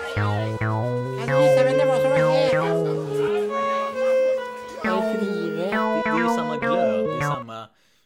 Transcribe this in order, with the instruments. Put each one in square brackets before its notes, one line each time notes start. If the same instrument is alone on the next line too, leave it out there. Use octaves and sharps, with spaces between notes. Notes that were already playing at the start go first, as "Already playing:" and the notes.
Already playing: [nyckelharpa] A#4
[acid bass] G#2
[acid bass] A2 [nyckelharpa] B4
[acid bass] A2
B2
C3
[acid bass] C#3 [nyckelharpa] C5
[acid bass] D3
C#3
[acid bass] D3 [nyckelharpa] C5
[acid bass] D#3
D#3
[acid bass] E3 [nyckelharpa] G#4
[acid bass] D#3
[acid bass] D3 [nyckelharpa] G#4
[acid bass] G#3
[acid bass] A3 [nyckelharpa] C#5
[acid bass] A#3 [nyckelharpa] C5
[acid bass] A3 [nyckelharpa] B4
[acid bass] A3 [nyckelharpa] A#4
[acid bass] G3
G#3
[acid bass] A3 [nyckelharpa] B4
[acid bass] A3
A#3
[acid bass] A#3 [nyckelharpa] C5
[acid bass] A3
[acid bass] D#3 [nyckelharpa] C#5
[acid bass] D3